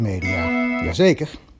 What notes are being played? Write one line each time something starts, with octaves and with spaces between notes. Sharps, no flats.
B3 E5 C7 C#7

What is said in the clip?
media? Jazeker.